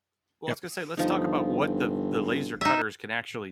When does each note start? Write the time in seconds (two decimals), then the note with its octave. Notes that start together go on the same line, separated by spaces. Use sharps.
0.97 G1 F3 D#4
2.61 D#4 E5